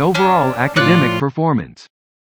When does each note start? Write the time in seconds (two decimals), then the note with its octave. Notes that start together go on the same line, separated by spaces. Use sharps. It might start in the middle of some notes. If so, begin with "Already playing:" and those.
0.15 C#4 D4
0.76 A2 F3 F4 C#5 D5 F#6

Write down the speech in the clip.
overall academic performance.